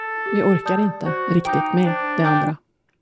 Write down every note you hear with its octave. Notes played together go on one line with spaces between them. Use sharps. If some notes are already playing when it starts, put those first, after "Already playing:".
Already playing: A4
G4
D5 A5 D#6 G6
F#4 C5
D#4 G5 D6 G6
D4 C5
G5 D6 G6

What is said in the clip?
Vi orkar inte riktigt med det andra.